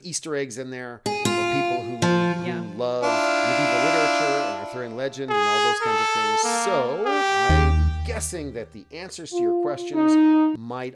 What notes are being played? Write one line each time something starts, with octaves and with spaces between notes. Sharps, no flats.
G#4
F4
F3
D4 E4 F4
G#4
A4
A#3
G4
D#2
F4
D#4